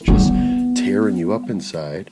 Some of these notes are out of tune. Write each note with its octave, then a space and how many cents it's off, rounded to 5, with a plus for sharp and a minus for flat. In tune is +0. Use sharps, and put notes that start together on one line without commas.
G3 +0 B3 +0